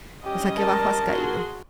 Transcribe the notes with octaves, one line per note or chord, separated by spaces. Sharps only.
G3 C#4 G4 D#5
A#4 A5
F#4 G#4 C6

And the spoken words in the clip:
o sea, qué bajo has caído.